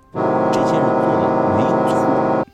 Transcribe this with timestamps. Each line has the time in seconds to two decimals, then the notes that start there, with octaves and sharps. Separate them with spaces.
0.15 A2 C3 D#3 F#3